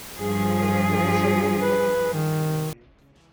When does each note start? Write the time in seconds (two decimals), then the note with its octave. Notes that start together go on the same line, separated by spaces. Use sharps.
0.18 G2 F3 G#4
1.61 B4
2.14 D#3